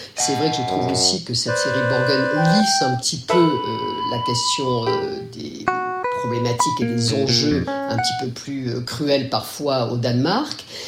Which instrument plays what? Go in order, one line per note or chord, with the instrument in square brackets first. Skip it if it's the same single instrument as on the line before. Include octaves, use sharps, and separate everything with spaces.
[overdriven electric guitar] D#5 F#5
[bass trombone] F#2
[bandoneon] B4 C5 D5
[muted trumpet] G5
[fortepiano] A4 B4 E5 [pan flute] B5
[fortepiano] G4
[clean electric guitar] F#4
B4
B5
A#3
A2
A#2
F2
C#4
F#5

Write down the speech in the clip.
C'est vrai que je trouve aussi que cette série Borgen lisse un petit peu la question des, problématiques et des enjeux un petit peu plus euh, cruels parfois au Danemark.